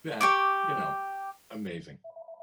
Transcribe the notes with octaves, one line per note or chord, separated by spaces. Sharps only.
G4 C#6 D6